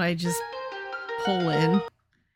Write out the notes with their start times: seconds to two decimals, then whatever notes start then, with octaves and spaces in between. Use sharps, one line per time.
0.25 A#4
0.40 G#5
0.52 C5
0.72 G4
0.93 F6
1.09 A#4
1.25 F#5
1.40 F5
1.53 A#4
1.74 D#6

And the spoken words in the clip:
I just pull in.